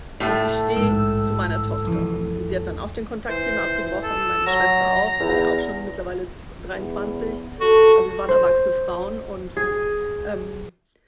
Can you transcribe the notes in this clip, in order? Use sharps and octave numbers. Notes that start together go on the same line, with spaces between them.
A2 A3
A#1 G#2 E6
C2 F2 E3
E3 C5
A4
F#3 A#5
E2
E2
F#4 A4
C5
G#4